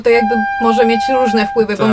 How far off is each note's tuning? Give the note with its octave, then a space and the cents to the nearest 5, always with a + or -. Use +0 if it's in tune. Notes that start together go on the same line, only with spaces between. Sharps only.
G5 +25